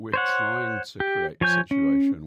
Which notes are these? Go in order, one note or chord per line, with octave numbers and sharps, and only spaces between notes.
C5 C#5 F#5
G4
F3 C#5 G#5 G6
C#4